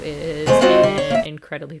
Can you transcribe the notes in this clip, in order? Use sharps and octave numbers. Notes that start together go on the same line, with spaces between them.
E2 G#3 A3 G#4 C5
G#3 C4 F4 F#4 C5 D#5
G3
C#5
A#3 E5